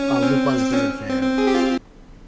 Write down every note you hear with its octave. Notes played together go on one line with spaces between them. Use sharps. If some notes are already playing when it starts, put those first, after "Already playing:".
Already playing: C#4
C4
C#4
C4
C4
G#4
G4
F4